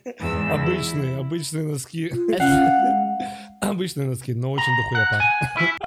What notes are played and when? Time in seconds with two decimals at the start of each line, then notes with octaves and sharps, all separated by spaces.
0.19 E2 G#2 E6
0.61 E4
2.13 F4
2.40 C#4 F5 F#5
2.78 G#3
4.58 A#5
4.95 F#5
5.20 G#5
5.57 E4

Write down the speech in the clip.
Обычные, обычные носки. Обычные носки, но очень дохуя пар.